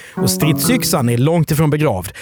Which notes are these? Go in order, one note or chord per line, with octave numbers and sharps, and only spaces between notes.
F#3
C#3
E3